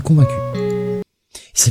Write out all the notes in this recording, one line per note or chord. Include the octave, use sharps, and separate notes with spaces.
B2 C#5
F#3 G#4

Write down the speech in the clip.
convaincu. C'est